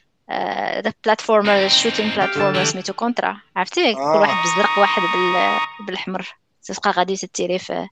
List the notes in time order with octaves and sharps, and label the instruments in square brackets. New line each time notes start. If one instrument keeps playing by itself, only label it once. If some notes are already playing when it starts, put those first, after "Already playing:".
[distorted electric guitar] C4 D#4
[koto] G4 F5 G5
D3 A3 A5
[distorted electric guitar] E3 [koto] G5
[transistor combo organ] A#5 C#6 D#6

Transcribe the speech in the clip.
ذاك platformer ال shooting platformer سميتو Contra عرفتي؟ كل واحد بالزرق واحد بالاحمر تبقى غادي تتيري في